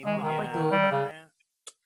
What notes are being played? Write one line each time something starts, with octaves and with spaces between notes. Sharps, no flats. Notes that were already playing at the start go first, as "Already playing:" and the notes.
G#3
D#3
D#3
G3
C#3